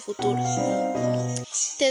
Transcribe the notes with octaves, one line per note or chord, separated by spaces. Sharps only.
B2 F#5
F5
G3 C4 D#4
F5
B2 D#5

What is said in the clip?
futuro. Te